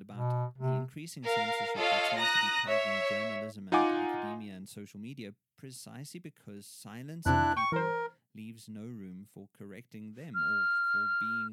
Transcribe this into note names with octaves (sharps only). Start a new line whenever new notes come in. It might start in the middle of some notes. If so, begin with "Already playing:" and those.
B2
C3
A#4 F5
F4 A4 C#5 D#5 F5
A#5 D#6 F#6 A#6
C#5 E5
D#4 F4 F#5 G#5 D6
F2 C3 D4 E4 F#6
G5 C#6
E3 A#4 C5
F6